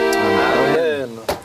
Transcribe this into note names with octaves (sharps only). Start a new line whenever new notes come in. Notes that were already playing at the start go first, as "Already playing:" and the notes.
Already playing: A#3 E4 G4
C6